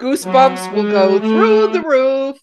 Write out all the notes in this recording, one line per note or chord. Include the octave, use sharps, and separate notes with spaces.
F#3
G#3
A3